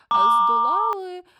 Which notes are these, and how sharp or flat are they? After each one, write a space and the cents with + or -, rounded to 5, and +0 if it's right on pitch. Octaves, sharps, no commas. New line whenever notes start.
A#5 +0 D6 +15